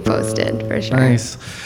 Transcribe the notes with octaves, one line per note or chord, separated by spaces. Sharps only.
A2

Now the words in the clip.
posted for sure. Nice.